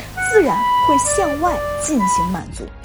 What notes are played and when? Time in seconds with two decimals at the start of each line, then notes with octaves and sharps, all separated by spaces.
0.17 F#5
0.48 B5
1.07 D5
1.46 D5
2.00 B5